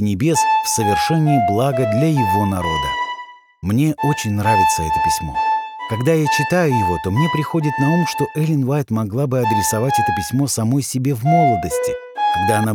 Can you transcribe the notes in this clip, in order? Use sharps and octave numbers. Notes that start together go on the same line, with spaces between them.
A5
G#5
F5
E5
A5
B5
A5
A5
A5
A5
B5
A5
A5
B5
A5
A5
G#5
F5
B4
G#5